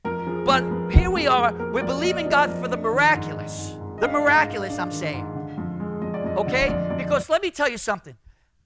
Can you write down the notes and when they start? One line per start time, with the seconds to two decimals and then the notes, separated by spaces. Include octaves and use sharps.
0.05 F2 A#4
0.27 F3 G#4
0.49 F2 G#4
0.71 F2 B4
0.94 F2 F#4
1.15 F2 G#4
1.37 F2
1.59 A#3 A#4
1.82 F2 D5
2.04 A#3 D#5
2.26 F3
2.48 F2
2.70 D4
2.92 D#3
3.14 G#2
3.37 G#2
3.58 G#2
3.81 G#2
3.98 D#5
4.03 D4 F5
4.25 G#2
4.47 G#2
4.69 D4
4.91 D#3
5.13 G#2
5.35 D3
5.58 F2
5.80 G#3
6.02 F2 D#5
6.14 D5
6.24 F2 D#5
6.47 D3
6.68 F2 D5
6.90 F2 D5